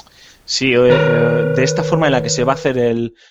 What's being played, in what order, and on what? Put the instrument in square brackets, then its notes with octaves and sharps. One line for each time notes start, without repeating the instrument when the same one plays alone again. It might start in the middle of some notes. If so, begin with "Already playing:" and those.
[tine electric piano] D#3 C#5 [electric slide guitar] A#4 B4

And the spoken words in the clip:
si eh, de esta forma en la que se va a hacer el,